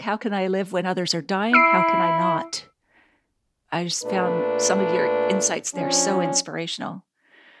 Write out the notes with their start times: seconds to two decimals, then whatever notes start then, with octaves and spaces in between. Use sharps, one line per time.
1.53 E4 E6 C7 D7
4.03 A#2 A3 D4 B4
5.75 F3 C#4 D4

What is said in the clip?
How can I live when others are dying? How can I not? I just found some of your insights there so inspirational.